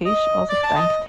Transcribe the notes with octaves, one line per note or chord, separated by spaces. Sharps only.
D#5
D5
A5
D#5